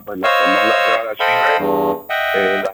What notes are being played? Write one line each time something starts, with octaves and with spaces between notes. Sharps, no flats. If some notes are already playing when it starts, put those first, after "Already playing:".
C5 C#5 D#5 F5 C#6 E6
A4 C5 D#5 F5 G5 B5
E2 G2
D#5 E5 F#5 G5